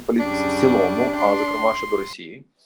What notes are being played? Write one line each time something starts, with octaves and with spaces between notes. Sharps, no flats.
F#2 C#3 G3 D4
C6